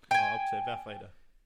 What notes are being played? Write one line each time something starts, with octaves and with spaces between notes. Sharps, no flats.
G5 G#5